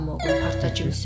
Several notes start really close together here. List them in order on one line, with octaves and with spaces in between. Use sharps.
F5 E5 E4 C#5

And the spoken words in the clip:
мөг байна, хортой жимс